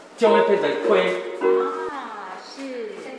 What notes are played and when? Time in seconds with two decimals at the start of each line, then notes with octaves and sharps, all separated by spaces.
0.26 F4 A#4 C#5 A#5
0.84 F4 A#4 C#5
1.41 C#4 F#4 A#4 B5
1.60 E6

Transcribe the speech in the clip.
就会变成亏。啊，是。